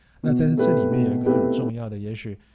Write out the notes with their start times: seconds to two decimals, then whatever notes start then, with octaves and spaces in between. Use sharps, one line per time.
0.24 B2
0.57 A3 C4 G4 B4
0.91 B2
1.26 A3 C4 G4 B4